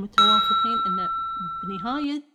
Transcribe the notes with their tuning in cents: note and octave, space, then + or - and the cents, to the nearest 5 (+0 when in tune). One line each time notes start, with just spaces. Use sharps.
E6 +30